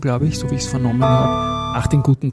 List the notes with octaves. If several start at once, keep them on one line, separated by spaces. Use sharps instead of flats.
B1 G2 B3
D1 A3 D6 D#6